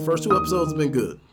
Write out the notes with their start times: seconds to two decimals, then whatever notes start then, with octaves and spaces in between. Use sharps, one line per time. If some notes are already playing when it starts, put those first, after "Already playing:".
Already playing: D#3
0.12 A#3
0.30 D#2 D#6
0.48 D#3
0.66 D#3